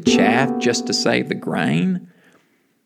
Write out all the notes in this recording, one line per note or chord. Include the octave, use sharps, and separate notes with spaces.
A#3 B3 C#4 F#4 G4 A4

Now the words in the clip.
chaff just to save the grain?